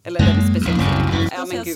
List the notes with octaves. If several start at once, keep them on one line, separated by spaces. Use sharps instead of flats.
F#2 G#3 A#3
A#1 E2
F#1 C2 F#2
F#2 E3